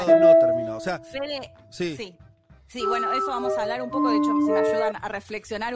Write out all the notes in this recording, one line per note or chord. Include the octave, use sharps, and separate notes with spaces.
E4 E5
G4 E6
D#5
D4 C6
A4 D#5